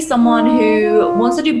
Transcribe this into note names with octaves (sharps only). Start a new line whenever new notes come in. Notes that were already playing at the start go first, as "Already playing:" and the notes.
D#4
F4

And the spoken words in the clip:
someone who wants to do